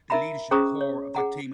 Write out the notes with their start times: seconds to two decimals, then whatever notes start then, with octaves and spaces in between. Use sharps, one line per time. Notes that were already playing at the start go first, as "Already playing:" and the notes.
0.10 D#4 A#4 E5 A#5 B5
0.51 C#4 G#4 C5 A#5 C#6 D#6
0.81 C#5
1.15 G#4 F#5 A#5